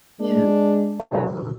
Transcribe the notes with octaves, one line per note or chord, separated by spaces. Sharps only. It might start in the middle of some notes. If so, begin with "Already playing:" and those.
G#3 D4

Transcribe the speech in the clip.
Yeah. ja.